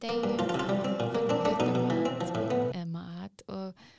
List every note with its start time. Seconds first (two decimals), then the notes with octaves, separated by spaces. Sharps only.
0.09 A#3
0.24 G2
0.39 F3 F4
0.49 F4
0.54 C3
0.59 F4
0.69 G3
0.85 C4
1.00 A#2
1.15 A#3
1.29 C4 D4
1.45 A3 D4
1.60 B2 D#4
1.75 B2
1.90 E3
2.05 C4
2.21 F3
2.35 A2
2.51 B3